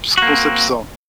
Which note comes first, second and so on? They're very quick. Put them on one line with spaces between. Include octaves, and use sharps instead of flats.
F#4 A#3 C4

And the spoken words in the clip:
concepção.